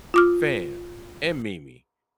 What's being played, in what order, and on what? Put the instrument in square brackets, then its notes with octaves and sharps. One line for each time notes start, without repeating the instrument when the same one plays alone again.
[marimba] F4 D6 F6